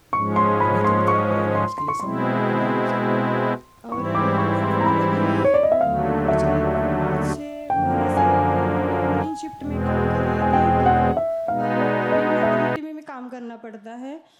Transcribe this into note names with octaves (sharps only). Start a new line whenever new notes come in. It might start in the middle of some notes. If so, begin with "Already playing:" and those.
G#2 F3 G#3 C#4 C#6
C6
B5
C6
C#6
C#6
C6
C6
C#6
B2 G#3 C4 E4 C6
G#2 E3 G3 C4 E4 C#6
D6
C#6
C6
A#5
B5
C#5
D5
D#5
E5
D#2 D3 F#3 A3 F5
E5
E5
F#2 D3 F3 A#3 G5
G#5
E2 B2 G#3 C4
G#5
G5
F#5
E5
B2 G#3 B3 D#4 F5
D5
D#5
E5